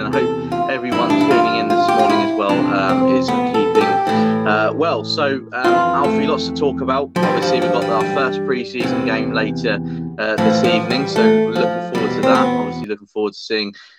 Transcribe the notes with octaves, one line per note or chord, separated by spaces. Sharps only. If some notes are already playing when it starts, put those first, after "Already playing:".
Already playing: E2 C3 E3
A4
F4
G2 E3 E4
D4
E4
F4
F4
G4
F4
E4
F2 C3 E3 D4
C4
B3
A4
A4
G4
A2 E3
F2 E3 F4
A3
F3
G2 E3 G3
F3
F3
G3
G3
E2 C3 E3
A2 E3 F3
F3
G3
A3
F3
E2 B2 G3
C4
B3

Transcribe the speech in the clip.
And I hope everyone tuning in this morning as well um, is keeping uh, well. So, um, Alfie, lots to talk about. Obviously, we've got our first pre season game later uh, this evening. So, looking forward to that. Obviously, looking forward to seeing